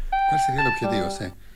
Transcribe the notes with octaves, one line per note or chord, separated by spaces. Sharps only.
G5
A5
G3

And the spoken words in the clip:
¿Cuál sería el objetivo? Sí,